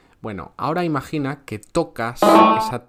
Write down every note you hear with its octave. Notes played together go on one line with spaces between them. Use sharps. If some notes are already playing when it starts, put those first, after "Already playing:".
G#3
E4
A3